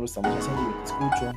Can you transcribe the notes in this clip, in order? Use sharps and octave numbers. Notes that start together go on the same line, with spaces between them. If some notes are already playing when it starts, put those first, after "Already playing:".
F#2 C#3 G#3 B3 D#4 F#5
C#6
B5
B5
G#5
F#5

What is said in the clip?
lo estamos haciendo, yo te escucho